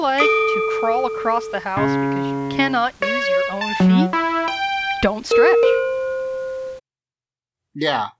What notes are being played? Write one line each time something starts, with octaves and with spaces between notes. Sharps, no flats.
A4 D#6 D7
C#3
C#5
A5
F#3
E4
G5
A#4
C5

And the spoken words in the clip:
like to crawl across the house because you cannot use your own feet? Don't stretch. Yeah,